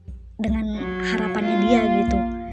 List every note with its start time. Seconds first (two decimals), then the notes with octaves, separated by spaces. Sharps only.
0.74 F#3
1.42 A#3 F4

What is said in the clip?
dengan harapannya dia gitu.